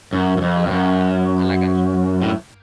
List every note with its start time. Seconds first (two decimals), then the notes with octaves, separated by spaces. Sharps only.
0.13 F#2
0.37 F#2
0.42 F2
0.67 F2
0.71 F#2
2.22 A2